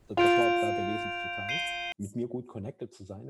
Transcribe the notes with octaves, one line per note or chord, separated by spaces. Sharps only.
F4 G6 D7 F7
G6 C7 D#7 G7